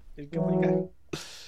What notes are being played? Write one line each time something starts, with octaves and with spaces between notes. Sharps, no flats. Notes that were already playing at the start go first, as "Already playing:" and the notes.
E3 F#3